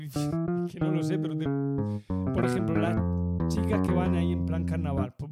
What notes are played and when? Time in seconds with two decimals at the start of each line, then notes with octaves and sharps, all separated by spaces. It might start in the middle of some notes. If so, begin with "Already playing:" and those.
0.16 D3
0.32 E3
0.48 F3
0.81 D#3
1.46 C#3
1.78 G#2
2.10 F#2
2.27 C3
2.38 A#2
2.43 B2
2.59 A2
2.75 G#2
2.87 A2
2.97 F2
3.40 E2
3.57 F2
3.73 F#2
3.88 E2
4.06 F2
4.98 G2